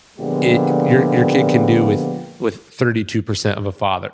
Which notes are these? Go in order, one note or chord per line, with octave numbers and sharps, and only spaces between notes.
A#2 D3 F3 G#3 B3 G4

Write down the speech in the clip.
it your your kid can do with with 32% of a father.